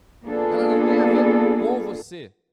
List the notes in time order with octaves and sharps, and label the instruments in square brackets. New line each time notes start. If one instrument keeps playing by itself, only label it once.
[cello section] A#3 B3 D4 F4 G#4 A4